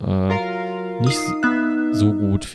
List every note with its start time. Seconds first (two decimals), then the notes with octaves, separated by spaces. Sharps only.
0.30 F#3 F4 A#4 F5
1.06 D#4 D#6 C7
1.43 B3 E5 F#6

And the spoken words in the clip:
äh, nicht so gut,